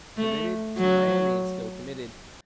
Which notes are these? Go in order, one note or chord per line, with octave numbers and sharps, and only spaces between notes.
A3
F#3